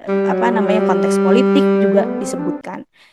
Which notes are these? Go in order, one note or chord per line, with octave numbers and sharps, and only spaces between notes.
G3
F#3
G3
F#3
G3
A3
B3
C4
D4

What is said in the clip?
apa namanya konteks politik juga disebutkan.